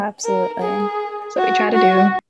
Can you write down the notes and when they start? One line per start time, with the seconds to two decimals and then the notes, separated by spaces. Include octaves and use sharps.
0.25 A#4
0.62 G#4
1.38 F#4
1.74 F#4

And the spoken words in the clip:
absolutely. So we try to do